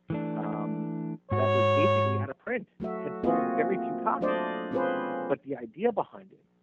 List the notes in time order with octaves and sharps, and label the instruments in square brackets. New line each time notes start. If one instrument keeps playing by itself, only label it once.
[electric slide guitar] E3 A3 D4
[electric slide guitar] G#2 F#4 [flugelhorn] C#5
[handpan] F#3 A3 F#4 E5
A#3 C4 F4 F#4 G#4 D#5
F#3 A3 D4 C5 D5 D#5
C4 C#4 F4 G#4 B4 C5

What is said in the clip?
um, that was basically out of print, had sold very few copies. But the idea behind it